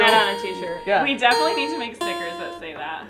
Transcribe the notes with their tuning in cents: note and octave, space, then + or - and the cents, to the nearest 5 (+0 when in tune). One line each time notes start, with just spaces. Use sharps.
A#4 +10
A#4 -15
F4 -20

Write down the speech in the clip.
that on a t-shirt. yeah. We definitely need to make stickers that say that.